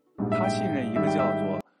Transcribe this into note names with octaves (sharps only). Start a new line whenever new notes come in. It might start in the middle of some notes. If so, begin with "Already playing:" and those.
A#1 G#2 G3
E5
G5
G#2 D#3 G3 E5
G5
E5